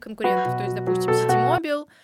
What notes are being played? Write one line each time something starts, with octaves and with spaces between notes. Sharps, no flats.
F#3 F#4 B4
B2
F#3
F#3
B2 A4
B2 F#4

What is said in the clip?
конкурентов. То есть, допустим, Ситимобил,